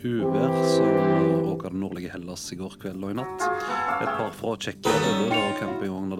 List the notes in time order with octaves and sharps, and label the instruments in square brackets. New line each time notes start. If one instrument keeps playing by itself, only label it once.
[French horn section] E3 C4 G4
[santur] F#3
F4 F#4 G#4
B3 A4 E6
C#4 F5 D6 E6
A3 G#4 G5 E6
[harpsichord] D#2 G4 B4 [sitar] A3 B3 D#4 [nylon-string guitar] G#4 A#4
[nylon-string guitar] G3 [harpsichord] C#4
[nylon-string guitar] D#4 [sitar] F4 [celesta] G5 C#7 F7
[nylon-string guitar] D#4
[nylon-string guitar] E4 F#4 [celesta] F5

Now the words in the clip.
uvær som eh, råka det nordlige Hellas i går kveld og i natt. Et par fra Tsjekkia døde da campingvogna